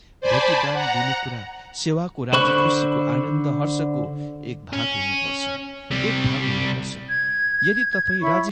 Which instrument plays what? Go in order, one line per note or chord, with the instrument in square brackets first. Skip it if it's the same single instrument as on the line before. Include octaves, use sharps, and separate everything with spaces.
[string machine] C5 D5 G#5 A5 B5
F#5 A#5
[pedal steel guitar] D3 C5 B5 C#6 F#6
[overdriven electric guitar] C#4
C3 G3
[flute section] G#6
E4 C#5 B5 C#6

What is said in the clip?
भेटीदान दिने कुरा सेवाको राजी खुसीको आनन्द हर्षको एक भाग हुनुपर्छ। एक भाग हुनुपर्छ। यदि तपाईँ राजी